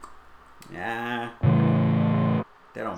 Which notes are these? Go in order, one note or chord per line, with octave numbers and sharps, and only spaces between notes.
A2 C#3 E3 A3